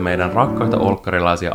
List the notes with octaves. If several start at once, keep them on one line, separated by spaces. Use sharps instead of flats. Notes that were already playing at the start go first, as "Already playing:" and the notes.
Already playing: A4
F#3
D4
A2
A#3